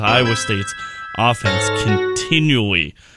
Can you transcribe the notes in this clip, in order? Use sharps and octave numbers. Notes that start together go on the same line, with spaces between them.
G1 C4 B5 E6 D7
E6 G6 G#6 B6
G#2 A4 C#5 F6 A6 A#6
F#4 A#6